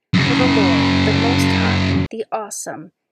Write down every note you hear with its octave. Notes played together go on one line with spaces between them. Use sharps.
F#2 C#3